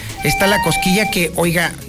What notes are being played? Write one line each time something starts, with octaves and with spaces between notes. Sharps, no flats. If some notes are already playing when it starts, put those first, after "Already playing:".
G5
A#5
G5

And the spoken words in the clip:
está la cosquilla que, oiga,